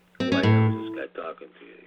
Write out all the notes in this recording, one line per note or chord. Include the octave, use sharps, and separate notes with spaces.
C4
C#4
A2